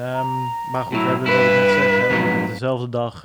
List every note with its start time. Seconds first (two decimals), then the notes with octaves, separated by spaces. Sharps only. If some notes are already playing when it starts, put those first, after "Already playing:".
0.14 A#5
0.92 A2 F#3 E4
1.26 G2 E4 B4 B6
2.10 F2 G#2 F#3